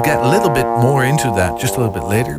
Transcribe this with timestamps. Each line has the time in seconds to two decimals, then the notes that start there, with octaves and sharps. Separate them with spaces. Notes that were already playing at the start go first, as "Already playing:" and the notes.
Already playing: A#2
0.93 A#2
1.59 G2
1.92 A#2